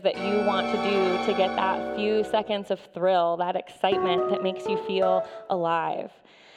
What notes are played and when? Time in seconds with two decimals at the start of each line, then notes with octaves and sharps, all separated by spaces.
0.14 C2 A#3 A4 D5 F#5 G5 C#6
3.92 F#4
4.18 D#5
4.66 A4
5.02 E5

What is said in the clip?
that you want to do to get that few seconds of thrill, that excitement that makes you feel alive.